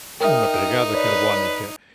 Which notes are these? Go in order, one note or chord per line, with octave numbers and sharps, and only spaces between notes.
D#4 A#4 E5 G5 D#6 F6
B4 C#5 D5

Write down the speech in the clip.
uma pegada carbónica